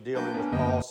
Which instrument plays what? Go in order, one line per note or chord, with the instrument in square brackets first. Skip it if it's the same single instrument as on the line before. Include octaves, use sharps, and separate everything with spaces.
[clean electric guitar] F#3 D4 [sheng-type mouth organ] A#3 B4 G6 [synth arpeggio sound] A5 A#5
[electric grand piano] B3 [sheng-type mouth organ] C#4 [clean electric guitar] D4 G#5
[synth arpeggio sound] F#2 D3 [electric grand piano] A#3 D#5 [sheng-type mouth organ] B3 G5 [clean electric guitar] G4 C5